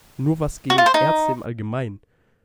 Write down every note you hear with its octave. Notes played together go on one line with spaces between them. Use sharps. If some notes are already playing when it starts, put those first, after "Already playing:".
F#4
F4
C5
D#4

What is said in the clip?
nur was gegen Ärzte im Allgemeinen.